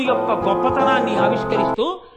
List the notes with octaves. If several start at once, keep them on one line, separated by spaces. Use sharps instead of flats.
A2 F3 B3 F4
F3 B3 F4 G#4
A2 G#3 C4
C3 F3 G#3
G#3 C4 E4 A4